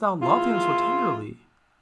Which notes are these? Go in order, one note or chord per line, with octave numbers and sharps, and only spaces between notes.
E2 E4 F4